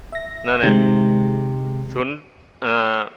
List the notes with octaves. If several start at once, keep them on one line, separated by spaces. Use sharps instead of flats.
E5 A#6
C3 D#3 G#3